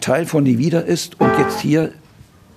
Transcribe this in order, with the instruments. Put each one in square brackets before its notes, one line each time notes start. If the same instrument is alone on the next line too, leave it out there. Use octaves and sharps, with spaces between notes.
[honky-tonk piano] F1 A3 G#5 [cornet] G4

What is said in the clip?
Teil von Wieder ist und jetzt hier